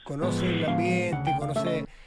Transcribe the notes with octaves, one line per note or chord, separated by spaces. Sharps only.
A2 F3 G#3 B3
A2 F3 G#3 B3 F5
D2 C#3 F#5
G5
F5
C#3 F3 A3 E5
D#5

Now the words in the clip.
conoce el ambiente, conoce